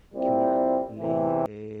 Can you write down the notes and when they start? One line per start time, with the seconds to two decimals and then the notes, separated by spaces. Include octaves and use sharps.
0.13 A#2 G3 C4 E4
0.99 E2 C3 E3